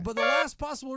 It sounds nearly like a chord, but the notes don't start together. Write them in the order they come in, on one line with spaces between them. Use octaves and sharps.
C#5 D5 F5